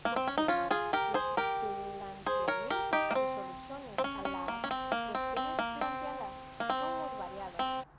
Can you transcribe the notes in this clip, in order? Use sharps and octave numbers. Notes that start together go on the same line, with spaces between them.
A#3
C4
C#4
D#4
C#4 F4
F4 G#4
G4 A#4
G#4 C5
G4 A#4
G#4 C5
A#4 C#5
G4 A#4
D#4 G4
A#3
C4
C4
C#4
C#4
A#3
C#4
C4
A#3
C4
C4
A#3
C4
A#3
C4
C4